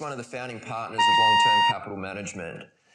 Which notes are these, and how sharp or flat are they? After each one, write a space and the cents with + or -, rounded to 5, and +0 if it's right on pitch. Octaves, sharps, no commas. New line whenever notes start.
A#5 +10